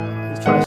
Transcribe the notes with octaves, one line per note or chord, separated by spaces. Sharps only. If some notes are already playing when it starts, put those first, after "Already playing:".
Already playing: A2 E3 G#5
D#3 G#3 B3 F#5